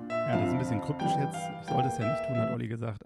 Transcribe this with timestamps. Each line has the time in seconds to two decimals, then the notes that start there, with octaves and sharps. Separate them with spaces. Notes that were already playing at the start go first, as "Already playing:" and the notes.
Already playing: A#2 D4 F4
0.10 E5
0.32 F2 D3 F3 F5
1.00 G2 E3 G3 G5
1.34 F5
1.68 E2 E3 A#3 G5
2.01 E5
2.35 C3 E3 A3 E5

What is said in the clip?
Ja, das ist ein bisschen kryptisch jetzt. Ich sollte es ja nicht tun, hat Olli gesagt.